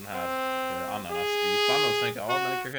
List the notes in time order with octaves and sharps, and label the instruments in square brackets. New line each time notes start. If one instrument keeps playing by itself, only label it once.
[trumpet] C4
G#4
F#4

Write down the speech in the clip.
den här eh, ananas-ipan och så tänkte jag, ja men det kanske